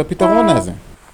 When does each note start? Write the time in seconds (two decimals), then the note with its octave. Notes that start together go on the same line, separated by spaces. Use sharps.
0.21 E4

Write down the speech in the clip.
הפתרון הזה.